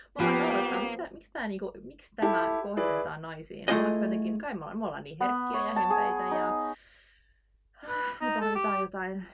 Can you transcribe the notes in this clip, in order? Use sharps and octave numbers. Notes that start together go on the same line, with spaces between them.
F3 A#3 B3 G4 B4
E4 G4 A4
E4 G#4 B4 D5
A3 E4 F4 G#4 D#5
B3
C#5
A5
G#4
D#4
B4
D#4
A4
G4